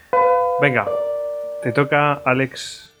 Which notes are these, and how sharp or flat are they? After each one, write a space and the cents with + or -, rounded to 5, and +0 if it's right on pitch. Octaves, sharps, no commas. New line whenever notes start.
B4 +30 F5 +0
A#4 +0 D5 +0